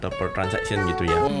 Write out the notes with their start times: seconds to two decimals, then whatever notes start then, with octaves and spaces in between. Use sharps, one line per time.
0.11 C#5
0.43 A4
0.76 F#4
1.08 G#4